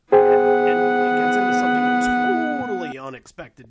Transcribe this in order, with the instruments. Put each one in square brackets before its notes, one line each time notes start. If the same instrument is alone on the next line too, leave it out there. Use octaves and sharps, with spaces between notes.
[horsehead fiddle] B3 F#5 [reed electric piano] G#4 C5 G5